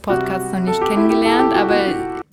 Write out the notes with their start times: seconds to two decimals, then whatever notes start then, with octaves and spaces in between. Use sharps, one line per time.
0.09 C3 G3 F#4
0.67 A4
0.82 G4
0.97 E4
1.10 G4
1.25 A4
1.39 G4
1.54 F#4
1.68 F#4